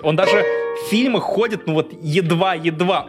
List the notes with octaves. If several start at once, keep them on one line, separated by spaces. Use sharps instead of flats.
A#4 C#5